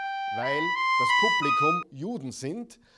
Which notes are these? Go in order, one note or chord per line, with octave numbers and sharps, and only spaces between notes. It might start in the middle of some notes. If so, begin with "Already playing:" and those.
Already playing: G5
B5
C6
B5
D#6